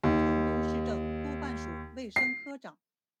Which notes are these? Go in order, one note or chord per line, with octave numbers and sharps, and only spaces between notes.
D#2
C7